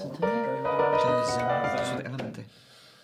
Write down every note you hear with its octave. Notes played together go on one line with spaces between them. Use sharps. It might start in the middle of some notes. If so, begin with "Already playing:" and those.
A#4 D5
B4 D#5
A#4 D5
B4 D#5
B4 D#5
D#5 F#5
F#5
D5 F5
D5 F5
D5 F5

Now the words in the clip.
Co to je? Tak bych vám rád To ještě je něco zem, ukázal. to jsou ty elementy.